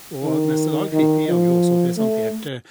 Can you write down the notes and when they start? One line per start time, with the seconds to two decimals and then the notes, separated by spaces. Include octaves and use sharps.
0.24 D#3
0.93 D#3
1.28 F3
1.97 A3